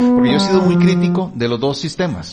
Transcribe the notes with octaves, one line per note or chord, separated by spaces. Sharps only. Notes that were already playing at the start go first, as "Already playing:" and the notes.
Already playing: B3
G3
F3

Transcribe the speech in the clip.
Porque yo he sido muy crítico de los dos sistemas.